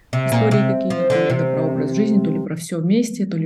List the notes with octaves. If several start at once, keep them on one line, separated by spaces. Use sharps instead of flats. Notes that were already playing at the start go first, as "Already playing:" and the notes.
C3
A#2
C3
F3
D3
C3